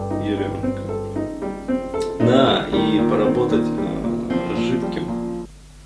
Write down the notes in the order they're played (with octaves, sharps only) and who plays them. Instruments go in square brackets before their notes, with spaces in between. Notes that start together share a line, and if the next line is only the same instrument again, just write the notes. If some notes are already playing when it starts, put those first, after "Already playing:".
Already playing: [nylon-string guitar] G2 [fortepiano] A4
[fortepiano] D#4
G3
C4
A4
D#4
G3
C4
A4
[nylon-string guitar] A#2 [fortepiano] D#4
[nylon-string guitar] D3 [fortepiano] G3
[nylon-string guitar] D#3 [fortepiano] G3
[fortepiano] A#2
C4
A#2
G3
A#2
[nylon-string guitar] F3 [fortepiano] C4
[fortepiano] A#2
G3
A#2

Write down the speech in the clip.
Еременко. Да, и поработать э, жидким